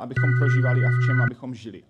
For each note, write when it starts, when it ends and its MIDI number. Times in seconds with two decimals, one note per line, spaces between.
0.17 1.28 47